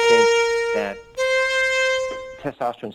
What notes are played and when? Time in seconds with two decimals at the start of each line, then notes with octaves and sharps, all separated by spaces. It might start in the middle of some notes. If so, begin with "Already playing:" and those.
Already playing: A#4
1.17 C5